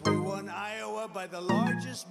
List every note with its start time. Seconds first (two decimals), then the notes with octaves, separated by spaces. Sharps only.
0.05 G#2 D#3 G#3 D#4 C6
1.49 A#2 F3 G#3 A#5
1.66 G#5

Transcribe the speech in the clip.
we won Iowa by the largest